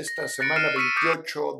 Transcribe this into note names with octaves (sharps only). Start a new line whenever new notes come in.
A#6
F#6 A6 A#6 C#7 D7
F6 C7 D#7 E7
C#6 E6 F6 B6 C#7 D#7
D6 D#6 G6 A6 A#6 C#7